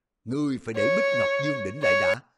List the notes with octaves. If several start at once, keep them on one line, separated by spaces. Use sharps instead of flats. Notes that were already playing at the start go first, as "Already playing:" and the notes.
C#5
C#5